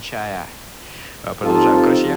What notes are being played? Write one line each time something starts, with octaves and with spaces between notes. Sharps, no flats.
F3 C4 D#4 F4 G4 A4